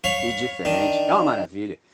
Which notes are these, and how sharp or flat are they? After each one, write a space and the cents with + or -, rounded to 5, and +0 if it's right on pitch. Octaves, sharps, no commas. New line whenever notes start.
C#5 +0 F5 +20 B5 +25
D#3 +0 D4 +0